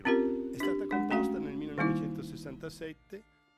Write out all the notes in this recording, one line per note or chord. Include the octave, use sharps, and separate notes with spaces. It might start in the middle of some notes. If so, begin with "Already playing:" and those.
C4 C#4 F4 G4 A#4
D4 G4
G#3 D4
A3 C#4 F#4 F5
D#3 G3 A#3 D#4 E4